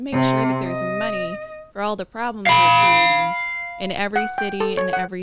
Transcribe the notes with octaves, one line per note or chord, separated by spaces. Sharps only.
C3
D#5
F5 B5
F#5
G5
A4
C#5
F#5